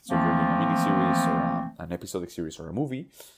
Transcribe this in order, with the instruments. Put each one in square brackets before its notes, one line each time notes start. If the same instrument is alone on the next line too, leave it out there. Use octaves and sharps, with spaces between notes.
[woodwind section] E3 F3 A3 A#3 C4